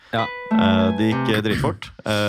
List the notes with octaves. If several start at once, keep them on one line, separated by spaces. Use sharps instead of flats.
B4
A3
G#5
C3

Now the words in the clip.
Ja. Det gikk dritfort.